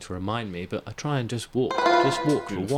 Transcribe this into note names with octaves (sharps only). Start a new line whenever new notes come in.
C5
B4
F4
B4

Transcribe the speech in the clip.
to remind me, but I try and just walk. Just walk for Beautiful.